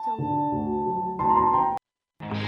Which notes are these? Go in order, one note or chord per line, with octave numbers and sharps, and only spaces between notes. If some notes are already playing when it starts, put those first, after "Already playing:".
Already playing: A5
D3
D2
F#3
D2 A5 C6
A#5
A5 C6
G5 A#5